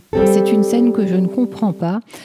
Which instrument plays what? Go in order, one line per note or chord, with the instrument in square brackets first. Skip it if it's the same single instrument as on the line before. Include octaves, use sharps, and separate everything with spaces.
[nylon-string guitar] G3 C4 A4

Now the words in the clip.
c'est une scène que je ne comprends pas.